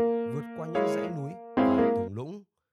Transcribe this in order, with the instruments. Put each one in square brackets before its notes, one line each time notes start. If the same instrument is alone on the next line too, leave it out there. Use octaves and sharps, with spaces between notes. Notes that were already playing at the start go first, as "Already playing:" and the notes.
Already playing: [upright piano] A#3
[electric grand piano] G#3 E4 G#4 C#5 F5
[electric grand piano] G#3 E4 G#4 C#5 F5 [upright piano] C4
[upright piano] A#3